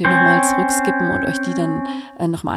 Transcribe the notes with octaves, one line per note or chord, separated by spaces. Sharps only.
C4 C#4 C5